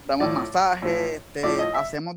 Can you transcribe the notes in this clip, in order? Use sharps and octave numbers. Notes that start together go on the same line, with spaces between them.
A2 F3 D5
A2 F3
A2 F3 D5
D#5
E5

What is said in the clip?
damos masajes, este, hacemos